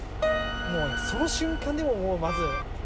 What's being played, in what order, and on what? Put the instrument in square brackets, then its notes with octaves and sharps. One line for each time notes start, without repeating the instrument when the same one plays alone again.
[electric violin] A#3 F#6 [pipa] D#5
[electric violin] C5 D6